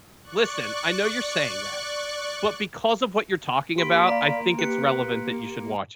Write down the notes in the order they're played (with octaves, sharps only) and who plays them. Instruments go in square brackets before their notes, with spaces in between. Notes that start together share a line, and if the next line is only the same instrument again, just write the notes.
[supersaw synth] D5 C#6 F#6
[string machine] A#3 [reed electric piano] G4 [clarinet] B5 [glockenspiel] C6 D7
[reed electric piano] D5 F5 [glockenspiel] A#5
[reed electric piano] G4 [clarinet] B4 [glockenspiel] C#7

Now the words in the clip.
Listen, I know you're saying that, but because of what you're talking about, I think it's relevant that you should watch